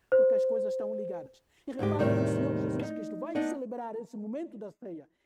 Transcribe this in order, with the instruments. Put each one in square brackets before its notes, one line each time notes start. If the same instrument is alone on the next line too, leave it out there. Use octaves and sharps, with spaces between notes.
[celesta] C5
[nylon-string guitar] D2 G#2 G#3 G4
E2 A2 C3 D#3 G3
D#4
B3 D4 D#4